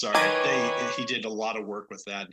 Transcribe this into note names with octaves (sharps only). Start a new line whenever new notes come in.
D#3 B4 C#5 G#5 D6 G#6 D#7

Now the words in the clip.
Sorry, they he did a lot of work with that.